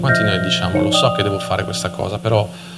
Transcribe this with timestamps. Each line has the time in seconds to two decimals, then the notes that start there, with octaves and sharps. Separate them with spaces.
0.09 C5 D#5 E5 F6 G6 A#6
0.73 D#4 C5 C#5 C#7
0.92 D5 D#5 G5 D#6 F7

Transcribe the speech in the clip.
Quanti noi diciamo, lo so che devo fare questa cosa, però